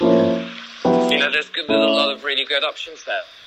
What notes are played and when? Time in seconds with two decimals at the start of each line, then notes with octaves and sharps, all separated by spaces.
0.01 F3 A#3 C#4 E4
0.85 F#3 B3 E4 G4 B4
1.69 A3 C#4 E4